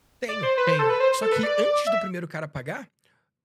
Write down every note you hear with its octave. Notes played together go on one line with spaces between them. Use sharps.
D5
C5
B4
C5
A4
B4
C5
A4
B4
D5
E5